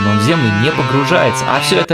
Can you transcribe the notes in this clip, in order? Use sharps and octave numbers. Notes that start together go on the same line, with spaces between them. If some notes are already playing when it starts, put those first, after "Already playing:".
Already playing: A3
E3
C3
D3